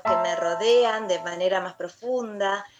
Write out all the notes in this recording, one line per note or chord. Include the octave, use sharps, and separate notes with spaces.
E5 A5 A#5 C6 E6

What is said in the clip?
que me rodean de manera más profunda